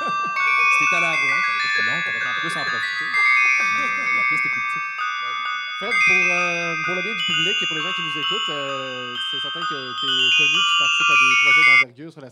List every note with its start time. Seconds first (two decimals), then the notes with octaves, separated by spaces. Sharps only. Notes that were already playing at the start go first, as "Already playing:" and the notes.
Already playing: D6 G6
0.36 C#6 C#7
0.40 F#6
0.47 D7
0.59 D#7
0.71 E7
0.82 C#6 F#6 E7
0.98 D7
1.13 C7
1.29 D6 B6
1.32 F#6
1.44 G#6
1.60 A6
1.70 A6
1.75 D6 F#6 G#6
2.21 D#6 F#6 G6
2.58 A6
2.67 D#6 F#6 G#6
2.83 B6
2.99 B6
3.14 D6 G6 C7
3.26 C#7
3.37 D#7
3.49 D7
3.60 D6 G6
4.06 D6 G6 C#7
4.53 D6 G6
4.98 D#6 F#6
5.45 D#6 F#6
5.86 C#7
5.91 D#6 G6 C7
6.01 D#7
6.07 D7
6.16 D#7
6.22 E7
6.38 D#6 G6
6.84 D#6 F#6
7.20 F#7
7.30 D#6 F#6 F7
7.77 C#6 E6 G6
8.23 C#6 E6 G6 F#7
8.69 D#6 G6
9.15 D#6 G6 G7
9.62 D#6 F#6
9.98 G7
10.08 D#6 F#6 F#7
10.19 F7
10.32 D#7
10.54 D6 F6 F#7
10.69 F7
10.85 E7
11.00 D6 F6 D#7
11.12 D#7
11.16 D7
11.31 C#7
11.47 D6 C#7
11.51 F#6
11.62 C7